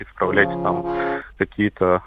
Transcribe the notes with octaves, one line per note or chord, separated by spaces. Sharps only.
C#3 F3
C#3 F3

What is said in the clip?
исправлять там какие-то